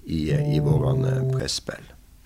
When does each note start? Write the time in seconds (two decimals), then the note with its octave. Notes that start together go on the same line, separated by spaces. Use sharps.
0.30 D3
0.62 D3
0.70 C3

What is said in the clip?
i, i våran eh, pressspel.